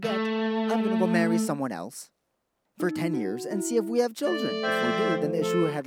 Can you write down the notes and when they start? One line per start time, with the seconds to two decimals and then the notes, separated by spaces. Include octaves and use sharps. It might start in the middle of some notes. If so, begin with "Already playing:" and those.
0.04 A3
2.80 D#4
3.14 F#4
3.51 E4
4.24 A3 D5
4.63 F3 C5 E5 G5
5.42 F4 A4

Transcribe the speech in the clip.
get, I'm going to go marry someone else for 10 years and see if we have children. If we do, then the issue had